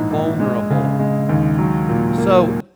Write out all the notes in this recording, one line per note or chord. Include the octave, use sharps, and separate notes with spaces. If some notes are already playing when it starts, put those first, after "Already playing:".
Already playing: A#1 G#2 E3
A#1
G#3
C#3
G#3
D#2
F#3
A#2
A#3